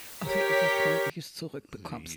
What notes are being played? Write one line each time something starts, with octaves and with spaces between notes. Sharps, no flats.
G4 A#4 C#5 B6